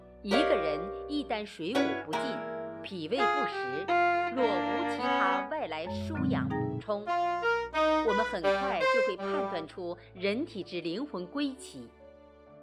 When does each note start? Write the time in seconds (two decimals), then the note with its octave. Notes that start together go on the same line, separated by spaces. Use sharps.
0.31 G4 A#4 B4 C#5 D#5 F5
1.75 C#4 E4 F#4 B4 C#5
2.13 E3 G#3 A#3 E4 A#4
3.16 F4 G#4
3.52 G4
3.88 F4
4.37 A#3 D4
4.99 B3 C#4
5.85 F#2 G#3 C#5
6.14 A#2 D3 F#3 G#3 C4
6.50 B2 D#4 G#4 G5 A#5 A#6
7.07 F4
7.43 A#4
7.74 D#4
8.08 B4
8.44 G3
8.80 C5
9.19 G3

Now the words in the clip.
一个人一旦水谷不进、脾胃不实，若无其他外来输养补充，我们很快就会判断出人体之灵魂归期。